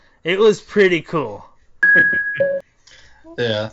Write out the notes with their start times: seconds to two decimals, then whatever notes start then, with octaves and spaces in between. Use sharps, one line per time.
1.83 G#6
2.40 C#5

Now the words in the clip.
It was pretty cool. Yeah.